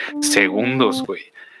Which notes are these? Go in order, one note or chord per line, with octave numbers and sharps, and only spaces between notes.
D4
C4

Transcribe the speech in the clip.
segundos, güey.